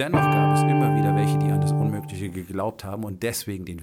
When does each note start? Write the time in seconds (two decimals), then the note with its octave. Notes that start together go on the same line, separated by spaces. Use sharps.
0.14 D3 G4